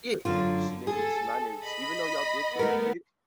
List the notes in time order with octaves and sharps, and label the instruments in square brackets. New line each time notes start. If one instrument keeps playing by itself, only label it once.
[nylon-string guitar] F#2 D3 F4
[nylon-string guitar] G#4 [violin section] A4
[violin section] D#5 B5
[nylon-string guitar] A3 A#4 [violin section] B3